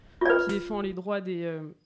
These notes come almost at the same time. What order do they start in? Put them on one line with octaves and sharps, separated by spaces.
F4 D5 B4